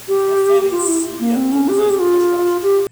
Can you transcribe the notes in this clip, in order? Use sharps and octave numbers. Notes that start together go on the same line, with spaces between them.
G4
F4
E4
A#3
C4
C#4
G4
G#4
G4
F4
G4